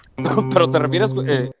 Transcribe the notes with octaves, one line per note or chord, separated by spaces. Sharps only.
C3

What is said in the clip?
Pero te refieres eh,